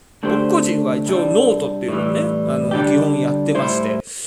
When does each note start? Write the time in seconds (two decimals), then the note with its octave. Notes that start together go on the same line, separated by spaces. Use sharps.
0.23 D3 A3 D4 G4 C5
1.06 C2 C3 G3 D4
1.88 A2 E3 G3
2.71 D3 G3 D4 G4
3.55 A2 G3 E4 C5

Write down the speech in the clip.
僕個人は一応ノートっていうのをね、あの、基本やってまして、